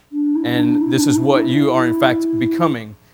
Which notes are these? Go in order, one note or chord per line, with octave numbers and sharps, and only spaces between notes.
D4
E4
D4
E4
D4
E4
E4